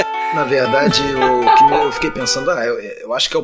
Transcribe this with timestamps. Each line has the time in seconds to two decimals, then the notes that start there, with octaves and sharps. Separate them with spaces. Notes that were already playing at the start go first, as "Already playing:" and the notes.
Already playing: C#4 A4
0.14 F#4
0.39 C#4
0.64 A3 A4
0.91 A3 A4
1.16 A3
1.42 G4 A4
1.68 B3
1.81 A#4
1.94 B3
2.20 G4 B4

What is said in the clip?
na verdade, o que me, eu fiquei pensando, ah, eu, eu, acho que é a